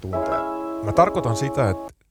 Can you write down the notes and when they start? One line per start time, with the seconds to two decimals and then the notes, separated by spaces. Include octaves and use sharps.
0.13 G#3 C#4 E4 E5
0.22 F5
0.32 E5
0.94 G#3 C#4 E4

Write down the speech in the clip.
tunteella. Mä tarkoitan sitä, että,